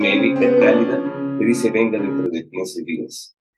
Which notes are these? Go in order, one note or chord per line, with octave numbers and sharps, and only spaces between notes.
C#4
C#3 C4
C4
B3
F3 D4
C#4
C#3
F3
C#3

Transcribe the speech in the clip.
médica cálida, le dice, venga dentro de 15 días.